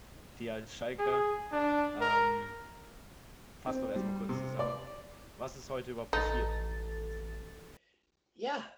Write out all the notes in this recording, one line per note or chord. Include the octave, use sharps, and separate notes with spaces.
G#4
D4
A#4
C4
G3
C3
D5
A1 D#4 A4 A6